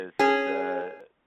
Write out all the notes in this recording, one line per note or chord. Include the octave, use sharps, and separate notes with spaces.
C#4 G#4